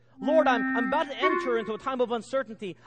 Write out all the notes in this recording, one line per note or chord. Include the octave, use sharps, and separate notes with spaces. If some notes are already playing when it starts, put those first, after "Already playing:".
C4
F#4
F4